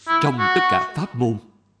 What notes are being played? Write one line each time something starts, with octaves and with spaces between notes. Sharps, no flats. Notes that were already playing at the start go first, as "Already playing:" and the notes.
E4
F#4